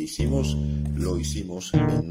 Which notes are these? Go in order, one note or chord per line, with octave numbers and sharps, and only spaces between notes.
D2
E1 A#2 D3 D#3